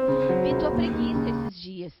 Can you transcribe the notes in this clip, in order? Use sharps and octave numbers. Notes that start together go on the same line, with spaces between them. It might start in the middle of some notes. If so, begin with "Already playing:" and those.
Already playing: C4
C#3
F#3
C#2
D#2
D#2
C#3